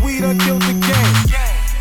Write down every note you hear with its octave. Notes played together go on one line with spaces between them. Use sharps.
F#3
A2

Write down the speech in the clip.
we done killed the game.